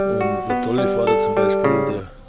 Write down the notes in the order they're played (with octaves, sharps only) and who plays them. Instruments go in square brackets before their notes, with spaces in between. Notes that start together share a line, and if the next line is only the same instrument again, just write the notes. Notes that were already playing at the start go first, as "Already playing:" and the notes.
Already playing: [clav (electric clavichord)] G3
F#4
B3
G3
A4
G3
C#3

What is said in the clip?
Und der tolle Vater zum Beispiel, der